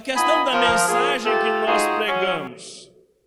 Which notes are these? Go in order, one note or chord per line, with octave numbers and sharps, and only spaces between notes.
B3 D#4 F4 D#5 G#5 B5
F3 A#4
F3 A#3 F4 G#4
A3 F4 G4 A4
G#3 D#4 F4 F#4 G#4 C5
F#3 C#4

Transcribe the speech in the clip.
questão da mensagem que nós pregamos,